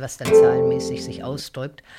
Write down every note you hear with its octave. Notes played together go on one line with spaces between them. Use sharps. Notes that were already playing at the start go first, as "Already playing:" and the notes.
F2 G3 A3